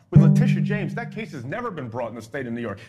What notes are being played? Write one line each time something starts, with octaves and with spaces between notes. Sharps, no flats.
D3 D#3 G3